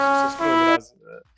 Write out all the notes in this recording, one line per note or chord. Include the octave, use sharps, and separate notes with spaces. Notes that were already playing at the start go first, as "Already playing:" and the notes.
Already playing: C#4
E4